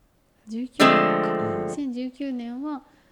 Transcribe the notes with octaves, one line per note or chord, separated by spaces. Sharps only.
D3 F3 G#3 A3 C4